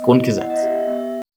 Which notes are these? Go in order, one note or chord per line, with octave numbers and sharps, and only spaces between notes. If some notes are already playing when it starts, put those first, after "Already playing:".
Already playing: B3 D#5
E4
B3 F#5
D#5
E5
G4
E5
B3
E5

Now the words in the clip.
Grundgesetz.